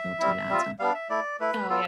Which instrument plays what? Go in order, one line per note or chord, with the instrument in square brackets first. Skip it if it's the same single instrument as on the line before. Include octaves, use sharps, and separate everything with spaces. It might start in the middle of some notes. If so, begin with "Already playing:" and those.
Already playing: [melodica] E5
G3 C4 E4
G3 C4 F4
G3 B3 D4 F5
E5
A3 E4 D5
A3 E4 B4
B3 F4 A4